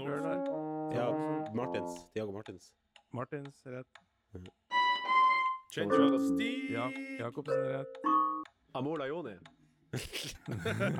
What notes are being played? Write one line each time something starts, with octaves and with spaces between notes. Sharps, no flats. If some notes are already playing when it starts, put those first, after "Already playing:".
C#4
D#3
D#3
F2
B5
C6
C#4 E4 A4 C5 D#5 D6
A#4 C5 D#5
D#4 A#5 C#6 D#6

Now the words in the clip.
Olsen. Ja, Martins. Tiago Martins. Martins rett. Kjent Johan Stig. Ja, Jacobsen rett. Amola Joni.